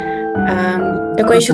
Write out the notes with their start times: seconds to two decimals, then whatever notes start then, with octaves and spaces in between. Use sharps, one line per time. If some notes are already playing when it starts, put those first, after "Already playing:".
Already playing: E3 A3 G5 G6
0.35 G2 F#5 F#6
0.79 E3 A3 F5 F6
1.23 E5 E6